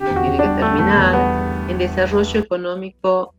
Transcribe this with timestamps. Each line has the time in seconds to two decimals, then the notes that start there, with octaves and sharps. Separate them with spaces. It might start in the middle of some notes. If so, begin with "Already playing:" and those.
Already playing: D3 G4
0.11 E2
0.16 F#4
0.27 E2
0.39 D4
0.45 G3
0.62 D3 A3
0.79 E2 A3
0.97 E2
1.13 G3 B3